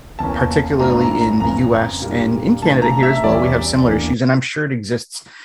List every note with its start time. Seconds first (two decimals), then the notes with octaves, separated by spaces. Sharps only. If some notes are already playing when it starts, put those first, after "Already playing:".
0.19 E2 C#3 E3 A#3 C#4 A5
0.80 G2 F3 A3 D4 A#5
1.01 A#5
1.21 A#5
1.40 F2 C#3 E3 A#5
2.02 A#2 G3 D4
2.62 C#3 E3 A3 D4 A5
2.82 A#5
3.03 E5
3.23 E2 E3 G3 C#4 D5
3.83 E2 E3 A#3 D4